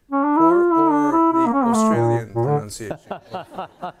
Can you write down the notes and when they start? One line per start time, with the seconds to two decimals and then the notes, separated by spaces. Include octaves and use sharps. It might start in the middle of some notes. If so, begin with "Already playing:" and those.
0.11 C#4
0.24 D4
0.37 E4
0.50 F4
0.71 E4
0.91 D4
1.12 E4
1.33 E4
1.46 A#3
1.53 C#4
1.63 A#3
1.73 A3
1.94 A#2
2.35 A#2
2.47 D3